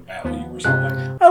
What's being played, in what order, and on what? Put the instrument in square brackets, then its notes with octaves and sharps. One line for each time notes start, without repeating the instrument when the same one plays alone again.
[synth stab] D#2 F3 B3
[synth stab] G2 G#3 F4 [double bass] C3 [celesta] F#6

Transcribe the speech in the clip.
battle you or something. I